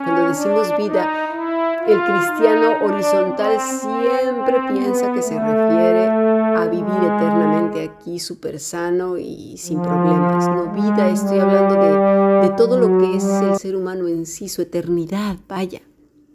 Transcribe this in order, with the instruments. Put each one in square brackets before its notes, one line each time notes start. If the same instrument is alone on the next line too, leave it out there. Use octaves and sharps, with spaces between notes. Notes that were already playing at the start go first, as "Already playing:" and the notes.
Already playing: [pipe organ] C#4
D4
D#4
E4
F4
D#4
D4
C4
C4
C4
B3
A3
G#3
F3
G#3
G3
F#3
G3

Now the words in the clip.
Cuando decimos vida, el cristiano horizontal siempre piensa que se refiere a vivir eternamente aquí súper sano y sin problemas. No vida, estoy hablando de, de todo lo que es el ser humano en sí, su eternidad, vaya.